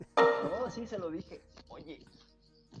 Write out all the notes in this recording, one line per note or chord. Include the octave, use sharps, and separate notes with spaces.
C4 A#4 D5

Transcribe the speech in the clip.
no, sí se lo dije, oye,